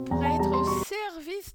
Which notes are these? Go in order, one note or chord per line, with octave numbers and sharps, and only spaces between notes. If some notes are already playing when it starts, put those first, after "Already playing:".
Already playing: B2 C4
E2 A#5
A5
G3 A#5
C6
B2 C#6